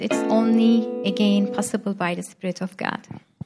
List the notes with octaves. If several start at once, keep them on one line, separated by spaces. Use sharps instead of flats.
A3 B3 C#4 F4 D#5